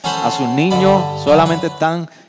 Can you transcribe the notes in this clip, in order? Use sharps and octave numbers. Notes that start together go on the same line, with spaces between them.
C#4 F#4 A4 C5 B5
G2 D3 A4 B5
D3 F#3
B4